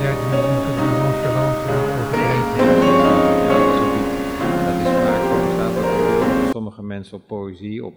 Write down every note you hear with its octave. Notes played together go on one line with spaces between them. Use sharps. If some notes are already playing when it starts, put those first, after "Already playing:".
Already playing: D#2 C#3 G3 C#4 D#4 D#5
C#4 C#5
C#2 C3 G3 D#4 D#5
D#4 D#5
D#2 C#3 G#3
A#3 A#4
G2 F3 G#3 C4 C5
C#4 C#5
F5
D#4 D#5
C2 A#2 G#3 C4 C#4 C#5
C#2 C#3 F3 C4 F4
C4 C5
C4 C5
A#3 A#4
G4
C2 A#2 F3 A#3 C#4
C5
A#4
G#4
A#3 A#4
C2 A#2 G#3 C4 C#4 C5